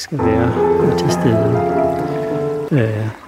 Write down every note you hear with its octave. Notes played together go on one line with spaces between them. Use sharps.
F2 A4
F2
G#4
A4
F3
F3 D#5
E5
C#3
F5
C#3 F5
E5
D3
D3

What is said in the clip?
skal være øh, til stede. Øh,